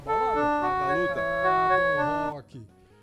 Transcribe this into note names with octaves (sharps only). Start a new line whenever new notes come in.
A4
D4
F#4
C#5
C#5
F#4
C#5
D4